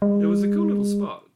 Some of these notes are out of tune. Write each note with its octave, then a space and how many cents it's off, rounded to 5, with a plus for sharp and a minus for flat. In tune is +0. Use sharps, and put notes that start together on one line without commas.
G#3 -40